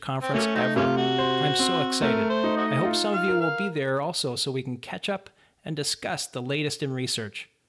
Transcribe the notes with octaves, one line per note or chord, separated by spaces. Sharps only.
C4
F#3 A3 A#3 C#4
F#3 C4 D#4
C3 A#3 C#4 F4
F#4
C5
C4
A3 D#4 F#4 A#4
C5
D#4
F#4 C5 D#5
F4
F5
A#4
F5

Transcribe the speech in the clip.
conference ever. I'm so excited. I hope some of you will be there also so we can catch up and discuss the latest in research.